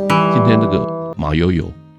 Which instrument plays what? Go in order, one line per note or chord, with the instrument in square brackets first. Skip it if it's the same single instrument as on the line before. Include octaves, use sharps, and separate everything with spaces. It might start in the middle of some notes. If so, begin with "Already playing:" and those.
Already playing: [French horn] G3
[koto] E3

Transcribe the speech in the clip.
今天那个马友友，